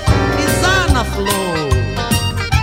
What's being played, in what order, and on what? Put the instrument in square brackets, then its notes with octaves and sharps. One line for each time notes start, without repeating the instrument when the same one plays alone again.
[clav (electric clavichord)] G2 [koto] B2 C#4 G4 [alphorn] F#3